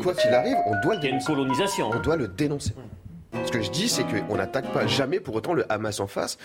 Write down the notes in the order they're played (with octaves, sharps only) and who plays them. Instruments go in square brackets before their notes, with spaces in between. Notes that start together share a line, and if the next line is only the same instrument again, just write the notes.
[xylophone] D#5
F#5
F5
F#6
F#7
F#5
F6
B5
A#5
F6
[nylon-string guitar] E2 E4 F#4 G4 C5 A5
E3 B3 C#4 D4 D#5
F4
G#3 C4 F#4 G4
D2 A2 C3 C#4 G4 A#4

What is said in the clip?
Quoi qu'il arrive, on doit le dénoncer. Il y a une colonisation. On doit le dénoncer. Ce que je dis, c'est qu'on n'attaque pas jamais pour autant le Hamas en face,